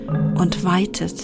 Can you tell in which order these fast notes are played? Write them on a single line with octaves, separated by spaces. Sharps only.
D#3 D3 G#3